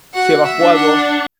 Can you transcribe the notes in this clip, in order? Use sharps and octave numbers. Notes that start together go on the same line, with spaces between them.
F#4 F#5
E5
D4
F#5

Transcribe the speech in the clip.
se bajó a 2